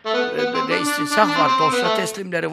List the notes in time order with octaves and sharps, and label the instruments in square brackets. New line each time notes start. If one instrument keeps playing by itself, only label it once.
[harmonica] A3
B3
B3
C4
D4
D4
D4
D4
C4
C4
C4
B3
A3